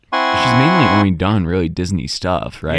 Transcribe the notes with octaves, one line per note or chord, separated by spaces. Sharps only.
C4 E4 F#5 G#5 C6 C#6